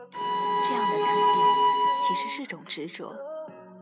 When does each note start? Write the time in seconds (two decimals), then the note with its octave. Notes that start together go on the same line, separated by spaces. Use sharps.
0.19 G#4 B5